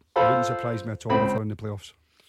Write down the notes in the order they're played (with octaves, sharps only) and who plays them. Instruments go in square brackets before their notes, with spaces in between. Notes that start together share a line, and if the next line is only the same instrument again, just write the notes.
[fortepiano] F4 A4 C5 F5 B5
C#2 C4 B5